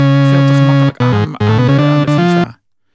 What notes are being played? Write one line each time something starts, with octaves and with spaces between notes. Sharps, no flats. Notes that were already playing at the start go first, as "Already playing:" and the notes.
Already playing: C#3
B2
G#2
G#2
A2
B2
C#3
D3
D3
F3